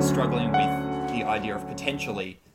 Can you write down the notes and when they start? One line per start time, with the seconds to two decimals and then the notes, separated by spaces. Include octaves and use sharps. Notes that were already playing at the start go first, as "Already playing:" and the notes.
Already playing: D2 D3 F#3 C#4
0.54 F#5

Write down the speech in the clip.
struggling with the idea of potentially